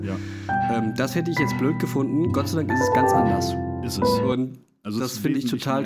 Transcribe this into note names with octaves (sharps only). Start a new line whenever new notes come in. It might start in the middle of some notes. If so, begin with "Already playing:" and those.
Already playing: G2 E3 G3
B2 G3 G5 G6
B2 G3 B5 B6
G2 E3 G3
A5 A6
B4 B5
A4 A5
G4 G5
F2 C3 E3 G3 F4 F5
A2 G3 B4 B5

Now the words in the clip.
Ja, Ähm, das hätte ich jetzt blöd gefunden. Gott sei Dank ist es ganz anders. Ist es. Und Also das ist finde ich total mehr.